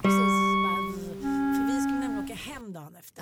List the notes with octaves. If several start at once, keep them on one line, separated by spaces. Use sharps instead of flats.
G3 C#6
C#4